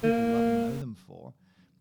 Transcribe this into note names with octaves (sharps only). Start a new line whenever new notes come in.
A#3